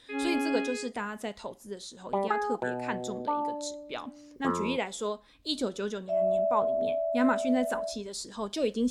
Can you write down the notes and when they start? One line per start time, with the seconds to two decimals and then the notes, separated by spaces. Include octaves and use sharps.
0.09 C#4 G#4
2.13 G3
2.30 G#4
2.62 B2
3.27 D4
4.45 F2
6.08 D5 E5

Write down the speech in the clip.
所以这个就是大家在投资的时候一定要特别看重的一个指标。那举例来说，一九九九年的年报里面，亚马逊在早期的时候就已经。